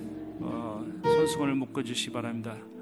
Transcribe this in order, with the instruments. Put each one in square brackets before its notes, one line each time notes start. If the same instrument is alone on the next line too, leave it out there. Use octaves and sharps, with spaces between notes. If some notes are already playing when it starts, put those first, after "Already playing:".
Already playing: [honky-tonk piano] C2 C3 D#3 A#3
F2 D#3 A#3
[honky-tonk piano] F1 D#2 D#3 A3 [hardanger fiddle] A#4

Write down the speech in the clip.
어, 손수건을 묶어 주시기 바랍니다.